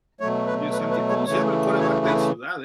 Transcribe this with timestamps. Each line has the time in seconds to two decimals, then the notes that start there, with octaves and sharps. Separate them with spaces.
0.20 B2 F#3 A3 C#5
0.47 B4
0.73 B4
0.91 B4
1.09 C#5
1.26 C#3 E3 A3 C#5
1.80 C#5
2.05 B4